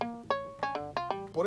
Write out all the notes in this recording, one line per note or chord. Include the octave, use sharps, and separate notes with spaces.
A#3
C#5
C#4
D3
F4
G3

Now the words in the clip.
Por